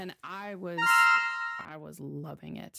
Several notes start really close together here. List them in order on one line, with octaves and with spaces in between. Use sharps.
A#5 F6 C6 E6